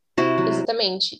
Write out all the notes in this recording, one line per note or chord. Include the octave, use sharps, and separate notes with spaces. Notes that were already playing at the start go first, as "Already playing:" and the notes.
C3 E4 F#4
F#3